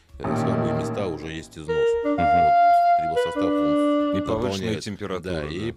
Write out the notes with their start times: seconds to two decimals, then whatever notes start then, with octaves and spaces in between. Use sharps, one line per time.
0.24 A1 A#2 D#3 G4
1.69 A#4
2.05 D4
2.18 F5
3.16 B4
3.36 D4